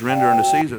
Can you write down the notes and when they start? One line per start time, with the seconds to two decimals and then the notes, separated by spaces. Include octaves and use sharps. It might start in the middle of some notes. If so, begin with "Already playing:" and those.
0.09 D5 F5 G5
0.24 B4
0.40 F#4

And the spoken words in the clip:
Render unto Caesar